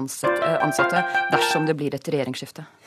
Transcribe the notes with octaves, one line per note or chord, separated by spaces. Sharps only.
F4 C5 D5
E5
G5
F4 C5 F5
G5
G5
F4 A#4 G5
A5
G5